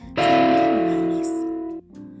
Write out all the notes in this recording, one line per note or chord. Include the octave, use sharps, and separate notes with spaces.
E4 F#4 A4 D5 E5 F5